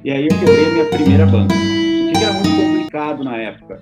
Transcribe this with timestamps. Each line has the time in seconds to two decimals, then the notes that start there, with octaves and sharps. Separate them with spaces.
0.30 G#3
0.47 A#4
0.92 F#5
1.06 G2
1.50 E4
2.14 G5
2.44 D#4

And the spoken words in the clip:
E aí eu quebrei a minha primeira banca. O que, que, era muito complicado na época?